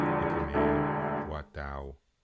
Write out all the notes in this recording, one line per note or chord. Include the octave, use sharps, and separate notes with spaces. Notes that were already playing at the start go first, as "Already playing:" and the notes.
Already playing: E1 E2 D3 F3
E1 D2 D3 A3 E4